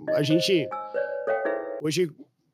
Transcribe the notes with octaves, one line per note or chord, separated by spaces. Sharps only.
D#4 D#5
C5
G#5 E6
B4 C#5 D5
A4 C#5 E5 F5 G5
D#4 E4 G#4 B4 C5 E5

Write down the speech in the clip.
A gente hoje